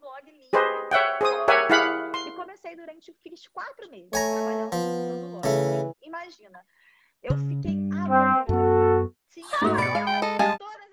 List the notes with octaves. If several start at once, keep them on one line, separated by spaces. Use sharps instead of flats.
G4 G#4 B4 C5 D#5
C#5 E5 F#5 G5
G#4 C5 D#6
G4 A#4 C#5 E5 F#5 G#5
E4 G4 G#4 F5 F#5 B5
C6
A3 C#5 G#5 A#5
F3 B3
C#3 E3 A3
C#3
G2 G3
C4
F#2 B3 F#4 A4
G#2 A3 F#4
B2 D5 B5 C#7
G#3 F5
G5
A4 D#5
G3 G#3 D#5 F5 G#5 A5